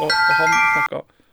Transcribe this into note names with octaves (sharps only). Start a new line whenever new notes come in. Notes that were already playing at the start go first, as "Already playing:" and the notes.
Already playing: A5
F6 G6 B6
A5
C7
D6 B6 D7